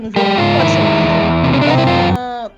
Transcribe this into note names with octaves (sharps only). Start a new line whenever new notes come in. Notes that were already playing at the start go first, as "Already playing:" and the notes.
G#3 G4
G#2 F4
D#3 E4
G#3
E2
E2
C3
C#4
C3 D4
D#4
E4
F#2 F4